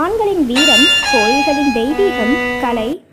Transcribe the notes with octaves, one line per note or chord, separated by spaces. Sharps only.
F6 A6
G#5
B3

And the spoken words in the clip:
ஆண்களின் வீரம் கோயில்களின் தெய்வீகம் கலை